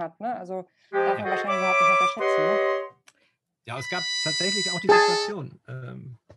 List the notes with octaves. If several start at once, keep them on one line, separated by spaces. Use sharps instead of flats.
F3 G#3 G4
F#4 G#4 A4 C5 D#5 F#5
C#5 E5 B5 D6
G4 B4 C#5 D#5 F#5 C6
B5
G#4 A4 A5